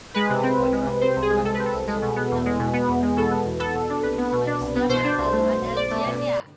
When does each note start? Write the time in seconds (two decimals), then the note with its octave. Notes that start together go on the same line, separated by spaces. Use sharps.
0.14 G#3 B4
0.30 C3
0.43 C4
0.58 C2
0.72 G#3
0.86 C3
1.01 C4 C5
1.16 C2
1.22 G#4
1.30 G#3
1.44 C3 A4
1.54 B4
1.59 C4
1.66 A4
1.74 C2
1.87 G#3
2.02 B2
2.16 B3
2.31 E2
2.46 G#3
2.59 B2
2.73 B3
2.88 E2
3.02 G#3
3.16 B2 A4
3.31 B3
3.46 E2
3.60 B3 A4
3.75 B2
3.90 D4
4.03 C2 B4
4.18 B3
4.32 B2
4.47 D4
4.61 C2
4.75 B3
4.89 B2 C5
5.04 D4
5.18 C2
5.32 A3
5.48 B2
5.61 B1
5.76 B1 D5
5.91 A3
6.05 B2